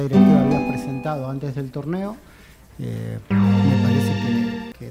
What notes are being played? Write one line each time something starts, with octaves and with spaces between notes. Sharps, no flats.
G3 A3 B3 C4
G#5
G#2 G3 A#3 A5 A#5